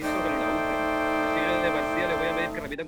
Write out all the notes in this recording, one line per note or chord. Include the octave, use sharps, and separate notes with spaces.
A3 D#4 C5 D5 G5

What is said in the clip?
insto que no la usen. Así que de partida les voy a pedir que repitan